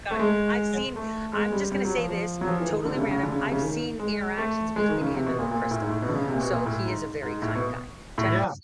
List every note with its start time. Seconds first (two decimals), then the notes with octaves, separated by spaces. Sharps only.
0.11 A3
0.20 G#3
0.96 A3
1.33 G#3
1.52 G3
1.72 G3
1.85 F#3
1.97 F3
2.09 F3
2.41 F#3
2.47 F3
2.60 E3
2.66 D#3
2.85 D3
2.92 C3
2.98 C#3
3.11 C#3
3.23 D3
3.32 C#3
3.42 C3
3.52 C#3
3.62 D#3
4.00 G#3
4.38 A3
4.76 G#3
4.89 D#3
5.01 C#3
5.14 C3
5.26 B2
5.39 A#2
5.51 A#2
5.62 A#2
5.71 A2
5.81 G#2
5.89 A2
6.02 B2
6.09 D3
6.15 C#3
6.28 C3
6.34 A#2
6.40 B2
6.53 A#2
6.66 A2
6.85 G#2
7.23 G#2
7.42 A2
7.55 B2
8.18 A2